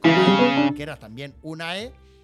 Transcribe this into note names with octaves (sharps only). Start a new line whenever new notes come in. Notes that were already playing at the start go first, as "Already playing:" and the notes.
C#3 E3
F#3
G3
B3
D4